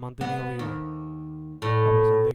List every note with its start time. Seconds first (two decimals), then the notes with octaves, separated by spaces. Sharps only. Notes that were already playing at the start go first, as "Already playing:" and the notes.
0.21 B3
0.59 D#2
1.62 A2